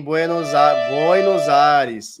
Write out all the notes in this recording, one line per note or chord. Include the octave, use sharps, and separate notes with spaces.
D5 E5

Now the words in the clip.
Buenos, Buenos Aires.